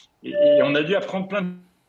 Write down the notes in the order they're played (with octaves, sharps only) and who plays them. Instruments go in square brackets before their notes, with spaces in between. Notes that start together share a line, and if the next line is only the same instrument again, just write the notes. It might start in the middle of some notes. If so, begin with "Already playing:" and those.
[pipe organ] D5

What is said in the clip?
et, on a dû apprendre plein de